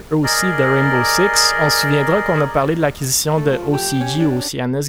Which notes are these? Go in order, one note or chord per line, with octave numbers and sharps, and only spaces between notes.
G#4 A#4 D5 D#5
A3
F3
G4
C#4
D4